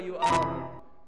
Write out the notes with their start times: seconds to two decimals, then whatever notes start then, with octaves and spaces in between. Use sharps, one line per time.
0.22 A#5
0.30 F2 C3 E3 B5